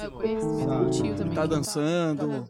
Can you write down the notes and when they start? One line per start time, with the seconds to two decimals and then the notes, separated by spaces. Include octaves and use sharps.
0.23 A3
0.42 D#3
0.61 C3
0.80 F#3
0.99 G2
1.18 E3
1.37 G2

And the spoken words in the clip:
É, eu conheço também, tem um sabe? tio também. E tá que dançando.